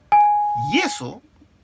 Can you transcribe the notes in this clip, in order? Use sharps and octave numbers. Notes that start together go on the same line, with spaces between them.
G#5